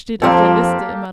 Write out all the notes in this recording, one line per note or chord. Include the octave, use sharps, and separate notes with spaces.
F2 F3 A#3 C4 G4 A4